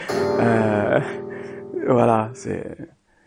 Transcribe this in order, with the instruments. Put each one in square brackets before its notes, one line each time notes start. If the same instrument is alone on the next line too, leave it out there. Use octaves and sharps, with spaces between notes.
[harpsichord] A#1 G2 C#3 C#4 D4 F5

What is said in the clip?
euh, voilà, c'est.